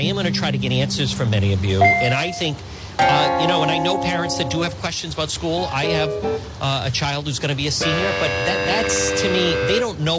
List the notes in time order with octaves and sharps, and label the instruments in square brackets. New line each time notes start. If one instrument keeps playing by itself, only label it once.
[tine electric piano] C3 G3
[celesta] F5 C7
[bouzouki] F3 C#4 [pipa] G5
[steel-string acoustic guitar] C#5 G#5
G#4 B4 D5 D#5
D#2 B3 D4 A4 G5
[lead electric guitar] B4 D5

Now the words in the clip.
am going to try to get answers from many of you, and I think uh, you know, and I know parents that do have questions about school. I have uh, a child who's going to be a senior, but that that's to me they don't know